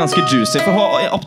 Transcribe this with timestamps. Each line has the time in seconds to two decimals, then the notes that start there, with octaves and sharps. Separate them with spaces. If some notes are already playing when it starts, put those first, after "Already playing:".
Already playing: F#4
0.12 D#5
0.59 E4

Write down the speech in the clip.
ganske juicy, for opp